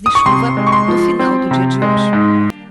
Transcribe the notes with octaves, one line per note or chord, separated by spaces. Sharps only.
D#6
C#6
C3 C6
G#3
C#6
C6
F3
C4
C3
G#3
G#2